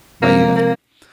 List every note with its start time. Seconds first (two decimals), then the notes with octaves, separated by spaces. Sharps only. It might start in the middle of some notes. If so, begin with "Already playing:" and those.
0.22 C3 F3 G#3 A#3 C4 F4
0.56 A#3